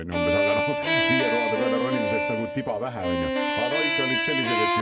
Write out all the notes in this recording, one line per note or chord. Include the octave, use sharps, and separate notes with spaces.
D4
E4
D4
C4
D4
C4
D4
E4
F4